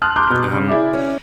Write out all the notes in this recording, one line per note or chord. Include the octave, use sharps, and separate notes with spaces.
A5 C6 D#6 F6 F#6
A#5 C6 D6 F#6 G6
B2
C#3
E4 G#4 D5 E5 D6
C#4